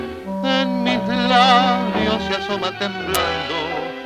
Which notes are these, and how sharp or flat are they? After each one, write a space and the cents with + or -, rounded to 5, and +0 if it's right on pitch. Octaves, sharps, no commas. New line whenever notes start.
G3 -40